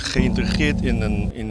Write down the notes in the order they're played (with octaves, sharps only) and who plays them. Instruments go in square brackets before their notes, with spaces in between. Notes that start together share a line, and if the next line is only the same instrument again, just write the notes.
[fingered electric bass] E1 A1 F#3 A3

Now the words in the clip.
geïntegreerd in een, in,